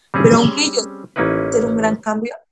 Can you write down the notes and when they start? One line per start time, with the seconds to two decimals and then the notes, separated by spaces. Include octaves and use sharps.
0.14 G3 C4 C#4 G#4
1.16 A1 A#3 C#4 D#4 E4 B4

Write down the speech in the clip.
Pero aunque ellos quieran hacer un gran cambio,